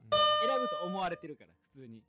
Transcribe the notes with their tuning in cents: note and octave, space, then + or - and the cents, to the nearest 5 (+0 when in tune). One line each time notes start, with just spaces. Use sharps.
D5 +45